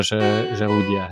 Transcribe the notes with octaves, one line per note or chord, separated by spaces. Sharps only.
F#4
B4